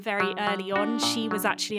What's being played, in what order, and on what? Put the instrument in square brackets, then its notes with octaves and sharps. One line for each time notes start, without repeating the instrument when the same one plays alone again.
[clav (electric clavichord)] F#3
F#3
[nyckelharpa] D4 [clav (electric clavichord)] F#4
[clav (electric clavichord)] A#2
F#3